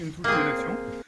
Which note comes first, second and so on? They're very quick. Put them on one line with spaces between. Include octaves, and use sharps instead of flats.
A#3 G#4 C4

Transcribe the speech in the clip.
une touche pour une action.